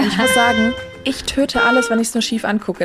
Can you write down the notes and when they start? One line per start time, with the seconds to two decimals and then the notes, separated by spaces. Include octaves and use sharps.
0.20 C5
1.55 A#4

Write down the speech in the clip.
Und ich muss sagen, ich töte alles, wenn ich es nur schief angucke.